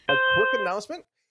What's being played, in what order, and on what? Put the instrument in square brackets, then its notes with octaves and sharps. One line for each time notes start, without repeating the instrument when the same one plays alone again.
[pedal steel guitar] C5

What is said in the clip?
a quick announcement.